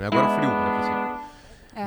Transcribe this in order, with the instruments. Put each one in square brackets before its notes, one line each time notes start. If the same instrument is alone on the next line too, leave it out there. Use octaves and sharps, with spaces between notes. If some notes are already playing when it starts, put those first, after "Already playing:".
[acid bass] G#3 [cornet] B3 [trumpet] D4 [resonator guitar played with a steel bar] E4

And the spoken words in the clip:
Né? Agora o frio, ainda por cima. É.